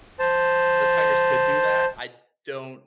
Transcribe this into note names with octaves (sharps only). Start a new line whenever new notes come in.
C5 A5